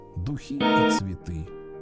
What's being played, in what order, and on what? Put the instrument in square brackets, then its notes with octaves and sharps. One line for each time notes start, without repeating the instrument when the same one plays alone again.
[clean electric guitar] A3 B3 D#4 [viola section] A#4